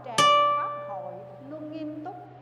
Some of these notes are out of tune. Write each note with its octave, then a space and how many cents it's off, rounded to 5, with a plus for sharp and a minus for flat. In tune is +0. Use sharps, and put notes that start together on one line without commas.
D5 -10